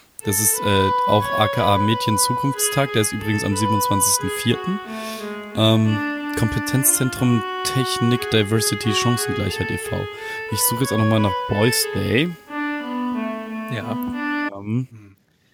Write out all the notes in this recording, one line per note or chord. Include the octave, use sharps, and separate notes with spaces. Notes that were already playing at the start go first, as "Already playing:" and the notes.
A4
B4
C#5
B4
B4
G#4
G#4
A4
B4
G#4
F#4
A3
G#3
A3
D4
D4
F4
F#4
G#4
G#4
F#4
G#4
A4
G#4
A4
B4
C#5
B4
A4
G#4
D4
B3
A3
A3
B3
D4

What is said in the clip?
Das ist äh, auch aka Mädchen Zukunftstag. Der ist übrigens am 27.04. Ähm, Kompetenzzentrum Technik Diversity Chancengleichheit e.V. Ich suche jetzt auch nochmal nach Boys Day. Ja. Ähm,